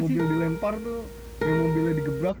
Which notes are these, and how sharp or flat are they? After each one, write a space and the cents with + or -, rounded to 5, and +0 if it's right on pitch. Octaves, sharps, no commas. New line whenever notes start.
A#4 +10
A#4 +5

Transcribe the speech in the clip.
yang sih? mobil dilempar tuh, yang mobilnya digebrak